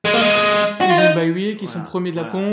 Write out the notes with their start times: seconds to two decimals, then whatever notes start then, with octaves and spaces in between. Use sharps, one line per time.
0.05 G#3
0.14 A#3
0.21 G#3
0.81 F#4
0.90 F4
0.98 D#4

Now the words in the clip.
Franchement. Ils ont une bye week, ils Voilà, sont premiers de la voilà.